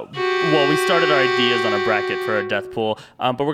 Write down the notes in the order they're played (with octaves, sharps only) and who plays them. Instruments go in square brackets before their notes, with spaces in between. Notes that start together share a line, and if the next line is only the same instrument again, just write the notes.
[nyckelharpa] F#4 G4